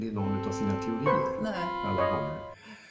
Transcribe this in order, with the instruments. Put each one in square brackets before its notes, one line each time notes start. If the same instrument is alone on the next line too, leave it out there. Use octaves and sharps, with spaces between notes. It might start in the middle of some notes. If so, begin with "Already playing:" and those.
[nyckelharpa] C4 A4
[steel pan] B4 C5 C#6
[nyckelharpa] F4 B5
[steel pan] C#5 D#5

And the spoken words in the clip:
det i någon av sina teorier Nej. alla gånger.